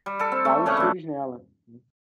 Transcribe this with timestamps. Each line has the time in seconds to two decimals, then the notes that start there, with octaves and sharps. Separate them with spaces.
0.06 G3
0.19 G3 A4
0.32 C4
0.45 A3
0.66 A2 C#3 G3 C#4
0.77 E3 D4